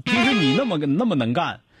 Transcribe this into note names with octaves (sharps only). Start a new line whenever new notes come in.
B3
F4
G4
G#4